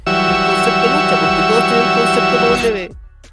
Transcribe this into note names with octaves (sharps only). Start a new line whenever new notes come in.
E3 F#3 G3 E5 C#6 E6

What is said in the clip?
del concepto lucha, porque todos tienen el concepto W,